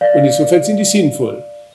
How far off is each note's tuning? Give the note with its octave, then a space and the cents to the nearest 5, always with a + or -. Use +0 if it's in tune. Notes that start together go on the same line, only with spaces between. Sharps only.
D5 +0 F5 +0